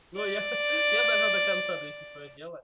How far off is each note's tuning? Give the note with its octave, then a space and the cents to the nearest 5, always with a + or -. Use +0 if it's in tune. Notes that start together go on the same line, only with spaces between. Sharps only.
D5 +5